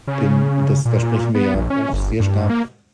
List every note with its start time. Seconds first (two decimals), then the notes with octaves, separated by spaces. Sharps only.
0.08 C#3
0.85 A#2
1.35 B3
1.55 A#1
1.70 C#4
1.93 G1
2.20 G2
2.50 A#3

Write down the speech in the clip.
denn, und das, da sprechen wir ja auch sehr stark